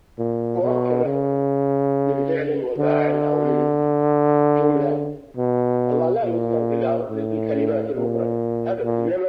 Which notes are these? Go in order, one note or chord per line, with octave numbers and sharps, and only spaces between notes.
A#2
B2
C#3
D3
B2
A#2
A2
A#2
A#2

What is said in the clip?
مركبة. من فعل وفاعل أو من جملة. الله لا يذكر بالكلمات المفردة. ابدا إنما